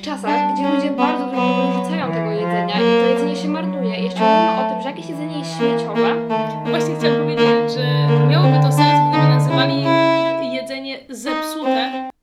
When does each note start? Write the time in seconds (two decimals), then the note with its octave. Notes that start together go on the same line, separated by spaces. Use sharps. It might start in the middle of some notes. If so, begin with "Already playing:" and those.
Already playing: G3
0.27 D4
0.63 C#4
0.98 B3
1.34 F#3 B3
2.04 E3
2.40 F3
2.76 F#3 A#3
4.17 A3
4.89 E3
5.59 A#3
5.95 A#3
6.30 D#3 A3
6.66 A#3
7.01 A#3
7.37 A#3
7.72 D3
8.08 A#3
8.43 C4
8.78 D4
9.13 D3 D#4
9.50 C#3 E4
9.85 E4
11.27 D#4
11.63 C4